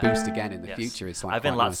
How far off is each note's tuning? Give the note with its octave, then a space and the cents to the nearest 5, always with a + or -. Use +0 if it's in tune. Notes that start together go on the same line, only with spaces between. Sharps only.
A3 +0 G5 +0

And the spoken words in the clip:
boost again in the Yes. future. It's like I've been a lot nice.